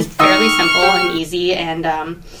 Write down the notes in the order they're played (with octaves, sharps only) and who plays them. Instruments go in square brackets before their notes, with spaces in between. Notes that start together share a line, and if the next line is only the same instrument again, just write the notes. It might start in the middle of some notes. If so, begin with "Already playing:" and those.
[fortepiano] D#3 D#5 E6 [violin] C#6 F6
[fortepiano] G4